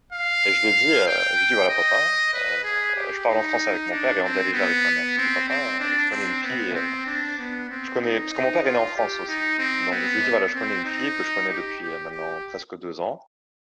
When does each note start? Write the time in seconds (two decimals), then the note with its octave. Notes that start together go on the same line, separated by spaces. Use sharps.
0.13 F5
1.07 G5
1.69 D#5
2.34 B4
2.64 G#4
2.96 G4
3.28 D#4
3.91 D4
4.23 C4
4.53 B3
5.18 C4
5.48 C4
5.80 D4
6.11 C4
6.43 B3
6.75 C4
7.06 D4
7.38 B3
7.70 C4
8.02 D#4
8.33 D#4
8.64 F4
8.96 G4
9.28 D#4
9.59 C4
9.91 B3
10.54 C4
10.85 D#4
11.49 G4
11.81 G4
12.11 G4